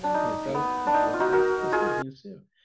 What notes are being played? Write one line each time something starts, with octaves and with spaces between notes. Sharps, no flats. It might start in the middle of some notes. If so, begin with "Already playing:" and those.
D4
D#4
B3
D4
D#4
F4
D#4 F#4
F#4 A#4
F4 G#4